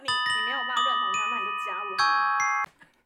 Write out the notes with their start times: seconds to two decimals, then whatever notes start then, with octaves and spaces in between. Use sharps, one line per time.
0.08 B5 D#6 A6 F#7
0.26 A#6 F#7
0.76 D6 D#6 F#7
1.14 D#7
1.99 G#5 C#6 E6 G6 G#6
2.40 C7